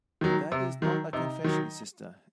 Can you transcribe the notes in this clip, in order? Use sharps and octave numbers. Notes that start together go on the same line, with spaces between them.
D#3 F#3
C3
D#3 F#3
C3 D#4
D#3 F#3